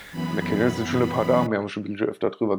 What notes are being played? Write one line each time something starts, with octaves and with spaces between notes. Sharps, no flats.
F#2 E3 B3 B5